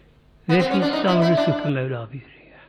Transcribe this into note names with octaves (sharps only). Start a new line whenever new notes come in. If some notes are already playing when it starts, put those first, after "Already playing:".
B3
C4
C#4
D4
D#4
E4
E4
D4